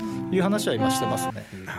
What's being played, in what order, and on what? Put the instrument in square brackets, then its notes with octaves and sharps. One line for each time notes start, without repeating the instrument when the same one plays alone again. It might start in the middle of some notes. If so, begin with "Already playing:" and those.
Already playing: [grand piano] E4
C3
F3
C4
[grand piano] C3 [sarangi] C4
[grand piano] F3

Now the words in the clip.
いう話は今してますね。